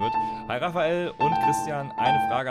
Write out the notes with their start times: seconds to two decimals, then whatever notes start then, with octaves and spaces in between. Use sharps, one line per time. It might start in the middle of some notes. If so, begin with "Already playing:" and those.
Already playing: A5
0.14 A5
1.21 A5
1.32 G5
1.43 A5
1.98 A5
2.05 G5